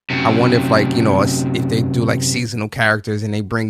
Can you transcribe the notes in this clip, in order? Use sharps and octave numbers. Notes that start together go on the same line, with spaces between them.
F#2 C3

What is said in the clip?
I wonder if like you know if they do like seasonal characters and they bring